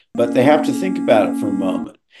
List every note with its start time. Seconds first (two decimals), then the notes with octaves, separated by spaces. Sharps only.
0.15 A#3 C#4